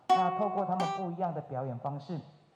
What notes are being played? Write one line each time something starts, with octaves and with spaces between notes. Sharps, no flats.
F#4
G4